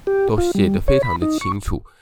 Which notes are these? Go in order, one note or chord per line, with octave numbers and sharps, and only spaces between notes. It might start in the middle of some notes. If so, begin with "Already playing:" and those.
G4
F4
G3
C#5
B5
D#4
C#6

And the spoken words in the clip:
都写得非常的清楚。